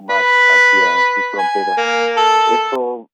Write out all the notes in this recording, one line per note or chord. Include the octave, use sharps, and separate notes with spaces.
B4
G#5
A#3
A4